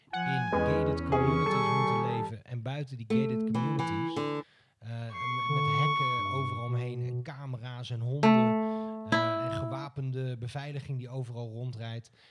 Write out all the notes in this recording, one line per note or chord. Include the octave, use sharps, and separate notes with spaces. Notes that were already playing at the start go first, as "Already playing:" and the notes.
F3 F#5 G#5
E2 G#3 B3 C#4
C3 G#4 C#6
D#3 G3 A4
A3
E3
E3
D3
C#6 C7
D3
G2
B2
A3
E4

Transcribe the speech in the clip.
in gated communities moeten leven en buiten die gated communities eh, met hekken overal omheen en camera's en honden eh, en gewapende beveiliging die overal rondrijdt.